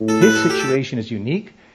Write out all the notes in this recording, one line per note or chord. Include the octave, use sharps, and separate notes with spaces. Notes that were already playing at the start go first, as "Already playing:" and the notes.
Already playing: A2
A4
B4
A4
G4
A4